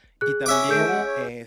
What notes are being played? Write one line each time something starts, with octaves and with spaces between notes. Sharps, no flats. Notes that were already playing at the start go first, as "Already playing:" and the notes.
G#4 F#6
C#4 E5 D6
D#3 A3 G#4 G6 D7
G#3 F#5
C#5